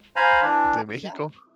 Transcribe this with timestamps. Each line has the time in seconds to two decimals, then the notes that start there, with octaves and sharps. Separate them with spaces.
0.16 C5 F5 G#5 A#5 B5
0.42 E3 D4